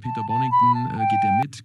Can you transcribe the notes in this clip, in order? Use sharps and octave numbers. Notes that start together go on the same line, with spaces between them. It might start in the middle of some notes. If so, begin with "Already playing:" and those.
A5
A5
B5
A5
G5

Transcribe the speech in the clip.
Peter Bonington. Geht der mit?